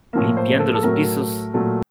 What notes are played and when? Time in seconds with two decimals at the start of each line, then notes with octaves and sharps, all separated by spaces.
0.13 A2 F3 A#3 A#4
0.37 C5
0.59 A4
0.74 A4
0.83 A2 F#3 A3 A#4
1.54 A#2 F#3 A3